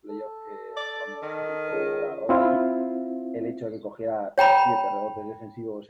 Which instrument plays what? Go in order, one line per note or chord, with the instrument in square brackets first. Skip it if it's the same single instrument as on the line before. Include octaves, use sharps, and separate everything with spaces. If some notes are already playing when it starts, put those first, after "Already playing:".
[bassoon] A4
[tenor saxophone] D5
D#3
[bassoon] C#2
[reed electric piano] C4 E4 F4
[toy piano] C#5 G5 A#5 B5